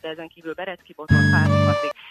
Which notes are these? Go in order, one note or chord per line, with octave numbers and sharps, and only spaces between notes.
G2 D3 A3 G#6
D5